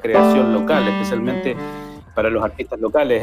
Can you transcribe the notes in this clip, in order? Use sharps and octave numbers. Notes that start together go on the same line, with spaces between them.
A3 G4 D5 F#5 B5
G3
F#3
D3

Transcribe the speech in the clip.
creación local, especialmente para los artistas locales.